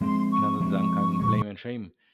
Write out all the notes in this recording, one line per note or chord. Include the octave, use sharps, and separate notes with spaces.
F3 G#3 C4 C6
C#6
F3 G#3 C4 C#6
A#2 F3 G#3